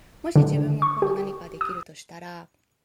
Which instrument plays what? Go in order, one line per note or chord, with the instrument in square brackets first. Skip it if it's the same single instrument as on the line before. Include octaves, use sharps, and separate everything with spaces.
[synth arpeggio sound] D3
C#6
G4
D#6